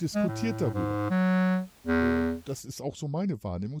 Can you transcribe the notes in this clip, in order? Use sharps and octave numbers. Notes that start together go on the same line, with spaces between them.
G#3
A2
G#2
F#3
E2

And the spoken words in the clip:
diskutiert darüber. Äh, das ist auch so meine Wahrnehmung.